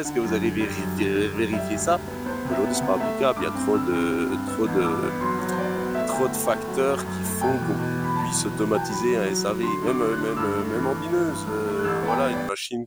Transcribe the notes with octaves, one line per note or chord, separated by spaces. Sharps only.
D3 F#5
F#2
D3
G3
F#2
D3
D3
F#2
G3 E5
D2
G3
B3
B3 C5
C3
E5
B3
F#5
C3
A3 E5
A3
G2 D6
C4
D3 E6
C4
C4
G2
B3 E6
A1
E6
G2 D6
B3
F#3 C6
F#3
C5
F#3 D5
B3
A3 E5
G1 G5
F#5
A3
G5
A3
F#3 F#5
F#2
F#2
A3
B2 G5
E2
B2
E2
B5
F#3 A5
E2
E2
E2 G5
A5
F#3 B5
F#3
F#3
F#3
D3 C6
D3
D6
D3
F#6
D3
D6
G2 E6
A3
E3
E3
E3
G2
G2
A3
F#6
A1 E6
B3
G5
G3
D5